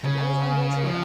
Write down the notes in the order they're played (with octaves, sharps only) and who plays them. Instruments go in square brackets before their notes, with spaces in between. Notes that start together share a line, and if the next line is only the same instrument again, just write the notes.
[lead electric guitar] C#3
F3